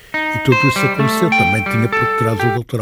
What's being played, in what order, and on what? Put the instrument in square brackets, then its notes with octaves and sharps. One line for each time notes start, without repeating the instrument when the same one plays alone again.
[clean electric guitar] D#4
C5
G3
A3
G5
G3
A4
G4